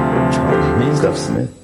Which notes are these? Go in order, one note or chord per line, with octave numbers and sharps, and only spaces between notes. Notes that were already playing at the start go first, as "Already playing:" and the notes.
Already playing: D2 C3 F3
D2 C3 F3
D3 F3 C4 G4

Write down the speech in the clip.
Charlie Mingus, Stuff Smith.